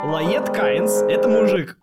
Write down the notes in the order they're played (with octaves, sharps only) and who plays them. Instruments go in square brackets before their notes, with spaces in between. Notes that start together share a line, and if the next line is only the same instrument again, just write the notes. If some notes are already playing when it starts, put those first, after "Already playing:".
Already playing: [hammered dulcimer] G3 D4
D#3
G#2 B3
G3
G#2
D#3
G#2
G3
G#2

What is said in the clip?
Лает Кайнс, это мужик.